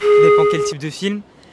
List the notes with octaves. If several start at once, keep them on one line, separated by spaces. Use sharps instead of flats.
G#4